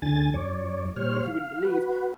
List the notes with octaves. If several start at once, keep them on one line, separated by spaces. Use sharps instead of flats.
D2 D3 G#5 A6
F#2 C#5 D5
A#2 G3 C5 C#5 F6
F5
F#4 B4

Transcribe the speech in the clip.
You know, like you wouldn't believe.